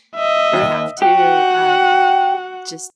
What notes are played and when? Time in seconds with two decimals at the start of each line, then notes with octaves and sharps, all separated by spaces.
0.15 D#5 E5
0.53 D#2
1.02 F#4 G4 F#5